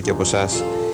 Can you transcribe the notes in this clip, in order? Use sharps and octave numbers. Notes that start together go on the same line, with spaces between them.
D#1 F3
F4 A4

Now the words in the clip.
και από εσάς